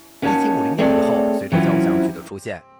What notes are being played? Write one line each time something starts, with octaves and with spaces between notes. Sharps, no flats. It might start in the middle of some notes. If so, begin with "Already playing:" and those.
A#3 C#4 D#4 F#4 C#5 A5
A3 C4 G#4 A4 C#5 D5
E3 F#3 C4 C#4 E4 F4